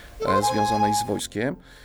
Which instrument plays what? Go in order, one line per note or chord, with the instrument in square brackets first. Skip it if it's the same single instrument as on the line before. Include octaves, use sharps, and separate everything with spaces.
[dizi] A4
C6
C5
G#5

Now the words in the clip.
e, związanej z wojskiem.